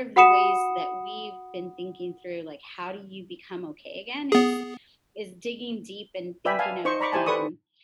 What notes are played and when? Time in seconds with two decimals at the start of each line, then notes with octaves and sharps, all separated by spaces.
0.16 F#4 F#5 B5 D#6 C#7 E7
4.32 B3 G#4
6.45 B4 D5 E5 G5 G#5 B5
6.59 F5 G#5 A5
6.85 D#4 C5 D#5 C#6
7.00 D5 A#5 B5 C#6 D6
7.13 E4 G4 C5 G#5 A5
7.27 A4 B4 D5 C#6 D#6